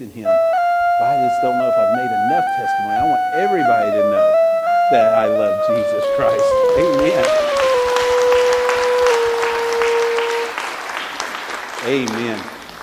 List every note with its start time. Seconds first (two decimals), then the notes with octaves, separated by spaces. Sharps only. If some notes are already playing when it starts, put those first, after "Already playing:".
0.24 E5
0.53 F#5
0.58 F5
1.60 E5
1.95 F#5
2.29 G5
2.38 F#5
2.47 G5
2.63 G5
2.88 G5
2.96 F#5
3.31 F#5
3.58 F#5
3.65 F5
3.83 E5
3.92 D#5
3.99 D5
4.16 D#5
4.34 E5
4.62 E5
4.67 F5
5.01 E5
5.25 D5
5.36 D#5
5.58 D#5
5.70 D5
6.04 C#5
6.37 C#5
6.51 C5
6.64 B4
6.77 C5
7.27 D#5
7.40 D5
7.52 C#5
7.62 C5
7.74 B4
9.11 A#4